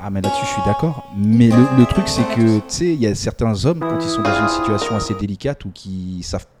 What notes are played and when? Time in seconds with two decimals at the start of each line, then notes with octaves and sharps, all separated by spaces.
0.24 C#4
1.50 C4 G#4 D5
1.80 E5
1.95 A3
2.16 A3 C4 F#5
3.81 E3 E4 D#6
4.25 C4 F4 G#4 D5 F6
4.82 A#4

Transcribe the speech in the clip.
Ah, mais là-dessus, je suis d'accord. Mais le, truc, c'est que, tu sais, il y a certains hommes, quand ils sont dans une situation assez délicate ou qui savent